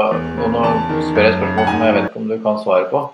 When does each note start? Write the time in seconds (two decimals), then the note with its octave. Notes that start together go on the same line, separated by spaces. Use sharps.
0.12 E2
0.38 C#3
0.63 E2 A5
0.89 D#3
1.15 F#2
1.41 C#3
1.58 F#5
1.67 G#2 G#5
1.92 F#3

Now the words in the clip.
og Nå spør jeg et spørsmål som jeg vet ikke om du kan svare på.